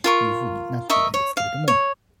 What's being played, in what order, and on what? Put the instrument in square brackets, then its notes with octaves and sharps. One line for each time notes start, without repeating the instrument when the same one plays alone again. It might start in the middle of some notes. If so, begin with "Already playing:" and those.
[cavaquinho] F4 A#4 C#6
A#4 D#5 E5 C#6
C#5
F5
C#5